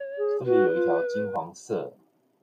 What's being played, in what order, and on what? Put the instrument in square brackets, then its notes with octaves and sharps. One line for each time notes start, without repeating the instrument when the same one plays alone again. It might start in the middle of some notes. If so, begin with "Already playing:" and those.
Already playing: [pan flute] C#5
[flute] G#4
[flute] F#4 [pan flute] B4
[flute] F4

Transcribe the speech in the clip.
分别有一条金黄色，